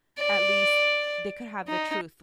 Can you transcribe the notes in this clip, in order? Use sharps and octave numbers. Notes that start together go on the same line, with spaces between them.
D5
D#4